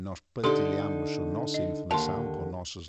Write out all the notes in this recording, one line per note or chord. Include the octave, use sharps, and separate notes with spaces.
D3 D#4 G4 A4 C6
D#5
D#2 D3 A5 C6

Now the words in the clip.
nós partilhamos a nossa informação com nossos